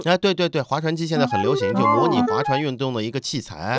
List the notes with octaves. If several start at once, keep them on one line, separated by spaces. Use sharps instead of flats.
B3
G#5
G4
B4
G3
C6
F4
B3
A4
G#5